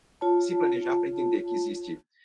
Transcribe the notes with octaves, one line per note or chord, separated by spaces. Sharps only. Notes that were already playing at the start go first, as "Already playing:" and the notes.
F4 C#5 A5